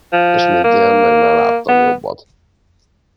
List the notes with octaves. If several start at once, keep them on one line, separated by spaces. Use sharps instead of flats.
F3
A#3
B3